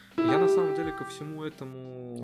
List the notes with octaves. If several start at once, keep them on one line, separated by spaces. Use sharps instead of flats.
E4
G4